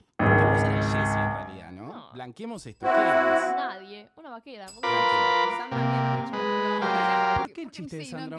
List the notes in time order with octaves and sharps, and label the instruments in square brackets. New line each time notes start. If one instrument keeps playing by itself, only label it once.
[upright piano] G#1 C#2
[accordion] C4 E4 F#4 [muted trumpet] F#5
[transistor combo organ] F4 A#4 B4 B5 D6
C3 A#3
G#3 B4
F#3 G4 A#4 C5 F5